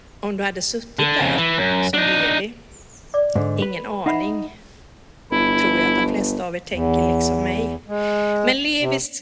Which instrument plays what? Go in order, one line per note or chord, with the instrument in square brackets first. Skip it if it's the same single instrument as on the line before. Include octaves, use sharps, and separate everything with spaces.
[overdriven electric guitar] D3
F2 C#3
E3
F#2
D4 D#4
[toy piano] D5 D6
[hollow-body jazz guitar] G#2 D3
B4
[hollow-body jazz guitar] D#4 [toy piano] E5 F#5 B5
[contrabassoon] G1 [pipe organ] E4
[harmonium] E2
G#3
C3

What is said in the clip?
om du hade suttit där som Levi? Ingen aning, tror jag att de flesta av er tänker liksom mig. Men Levi